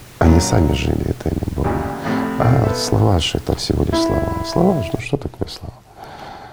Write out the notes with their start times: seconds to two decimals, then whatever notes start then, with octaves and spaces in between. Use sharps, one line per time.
0.24 F#2 A#2 F#3
1.64 D2 A#2 C#3 E3 G3 D#4
2.05 F2 A2 C3
2.41 A3 A#3 C4
2.64 B3 A4 C5 E5
3.93 E4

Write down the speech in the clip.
они сами жили этой любовью. А слова же это всего лишь слова. Слова же, ну что такое слова?